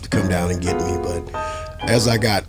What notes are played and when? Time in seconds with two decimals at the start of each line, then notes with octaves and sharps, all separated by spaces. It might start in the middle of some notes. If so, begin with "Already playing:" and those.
0.12 F#2 F3 C#5 G#6
0.64 G#3 B3 F4 F#4 G#4 A4
1.34 D#5 A5 D#6 G6
1.79 D1 D3 B4 G#5 D7 G7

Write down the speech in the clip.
to come down and get me. But as I got